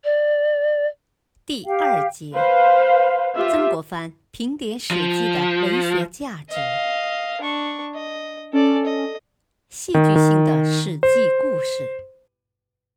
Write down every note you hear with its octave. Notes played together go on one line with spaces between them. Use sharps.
D5
G4 F5 G5
B4 C5 F5
F4 G4 E5
F3
D#5 F5
D4 C#6
D#5
C#4 A4 D5
D#5
D#3
D#3
C5